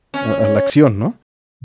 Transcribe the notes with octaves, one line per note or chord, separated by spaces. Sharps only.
C#4